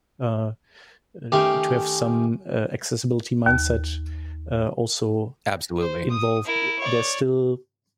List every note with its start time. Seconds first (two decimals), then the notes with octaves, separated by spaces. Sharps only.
1.32 D#3 A3 C#4 G4 C6 D6
3.46 D#2
5.80 C5
6.10 D#6
6.45 E4 A#4
6.79 C#5 D5